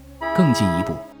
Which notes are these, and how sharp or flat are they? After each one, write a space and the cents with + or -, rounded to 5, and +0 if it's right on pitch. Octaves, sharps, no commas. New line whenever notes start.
E4 +0 G#4 -20 B5 -25